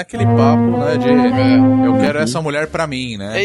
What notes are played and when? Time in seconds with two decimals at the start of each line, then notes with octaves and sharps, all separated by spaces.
0.18 A2 A#3
0.75 A#2 B3
1.03 B3
1.32 A2 C4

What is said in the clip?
Aquele papo, né, de eu quero essa mulher pra mim, né?